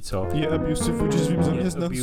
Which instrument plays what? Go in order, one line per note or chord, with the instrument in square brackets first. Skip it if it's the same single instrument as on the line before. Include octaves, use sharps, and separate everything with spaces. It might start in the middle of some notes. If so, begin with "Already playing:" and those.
[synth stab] F2 [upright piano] F4
[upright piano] D#4
[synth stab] F2
[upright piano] B3
[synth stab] F2 [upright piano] A#3
[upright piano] G#3
[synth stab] C#3
[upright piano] B3
[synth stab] F2 [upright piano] B3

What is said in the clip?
co, Je abusive vůči svým je zaměstnancům.